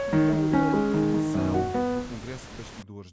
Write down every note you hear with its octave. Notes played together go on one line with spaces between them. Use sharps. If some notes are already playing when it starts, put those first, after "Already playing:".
Already playing: C#5
D#3
D#3
C#4
G#3
D#3
D#3
F#2
F#4
B3